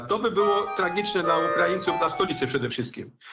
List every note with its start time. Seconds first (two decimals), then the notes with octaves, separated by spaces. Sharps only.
0.37 E5 A#5 D6 D#6
0.66 G5
0.81 G#5
1.23 A#4 C5 D5 D#6
1.87 E5 G5 A5
2.11 F#5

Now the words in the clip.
To by było tragiczne dla Ukraińców, dla stolicy przede wszystkim.